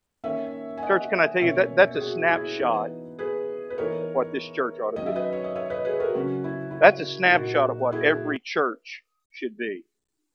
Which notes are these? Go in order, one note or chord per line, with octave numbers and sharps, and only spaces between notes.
D#3 A#3 C#4 C#5 E5
G#5
D#5 F#5
B2 A#3 C#4 C#5 E5
G#4
F#4
E4 G#4
E3 B3 D#4
G#4 B4
B4
E3 B3 D#4 A#4 C#5
D#3 F#3 C#4 D#5
E5
B4 D#5
C#5
D#5
C#5 E5
B4 D#5
G#4 B4
F#4 A#4
C#3 F#3 C#4 F#4
E4
E4
E4
A#2 A#3 D#4 F#4
E4 G#4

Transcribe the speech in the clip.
Church, can I tell you that that's a snapshot of what this church ought to be. That's a snapshot of what every church should be.